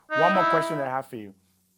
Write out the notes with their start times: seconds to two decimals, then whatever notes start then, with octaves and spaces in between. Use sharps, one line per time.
0.11 D#4
0.33 E4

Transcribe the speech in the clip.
One more question that I have for you,